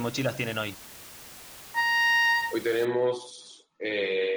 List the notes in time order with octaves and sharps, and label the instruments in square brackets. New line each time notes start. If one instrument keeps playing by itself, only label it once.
[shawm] A#5